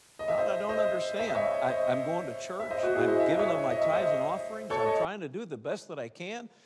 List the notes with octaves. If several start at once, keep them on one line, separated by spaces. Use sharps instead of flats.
D#5
E5
C5 D#5
C5 D#5
E5
D#5
C#5 E5
C5 D#5
E5
C5 D#5
F#4
E4 G#4
C5 D#5
E5
D#5
C#5 E5
D#5
E5
C5 D#5
A4 C#5
D#5